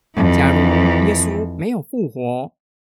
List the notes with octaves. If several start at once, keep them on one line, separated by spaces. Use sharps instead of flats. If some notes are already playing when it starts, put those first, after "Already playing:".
F2 E3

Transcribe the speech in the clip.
假如耶稣没有复活，